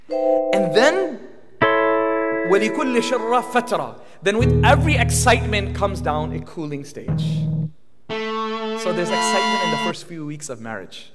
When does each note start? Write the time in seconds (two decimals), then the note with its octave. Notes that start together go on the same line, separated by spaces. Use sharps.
0.09 D#4 B4 C5 E5 G5
1.62 E4 A4 C#5 C6
4.40 D#2 A#2 D#3 B3 G#4
7.08 D#1 D#3 F3 G#3
8.10 A3
9.10 F5 B5